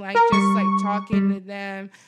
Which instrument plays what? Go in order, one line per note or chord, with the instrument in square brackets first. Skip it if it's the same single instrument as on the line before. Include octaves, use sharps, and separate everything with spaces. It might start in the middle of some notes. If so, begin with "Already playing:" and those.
[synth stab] A#4
[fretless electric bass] G3 [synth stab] C#6
[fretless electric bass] G3